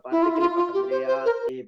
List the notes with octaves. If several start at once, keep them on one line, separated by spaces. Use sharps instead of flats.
E4
F4
E4
F4
F4
G4
C5
C5
A#4